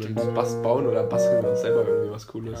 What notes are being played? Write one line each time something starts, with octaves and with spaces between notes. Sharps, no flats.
A#2 D5
B4
A#4
B4
A#3
A#2 B4
F#3 D5
B4 D#5
A#4
G#4
A#4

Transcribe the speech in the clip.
Stimmt. Dann bast bauen oder basteln wir uns selber irgendwie was Cooles.